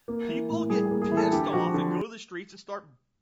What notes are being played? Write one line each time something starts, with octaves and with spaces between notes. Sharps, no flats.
A#3
E3
A2
G3 G#4
G#4
A#3
G#4
E3
A4
D3 G4
F3 F#4
D3